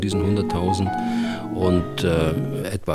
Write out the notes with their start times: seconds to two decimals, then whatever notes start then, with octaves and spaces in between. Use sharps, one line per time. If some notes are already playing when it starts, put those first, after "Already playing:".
Already playing: F#3
0.11 D#4 G#4
0.31 A#2
0.48 A#2 G#5
0.68 A#3 G#5
0.86 A#2 F#5
1.05 A#3
1.23 A#2 E5
1.43 D#4
1.61 F#3 D#5
1.80 C#3
1.99 C#3
2.17 C#3
2.36 C#3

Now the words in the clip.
diesen 100.000 und äh, etwa